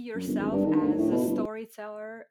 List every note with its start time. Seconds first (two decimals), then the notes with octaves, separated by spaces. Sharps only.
0.15 F#2
0.27 G1
0.39 G#1
0.52 G2
0.66 D#3
0.82 D2
0.98 A2
1.12 B2
1.26 G1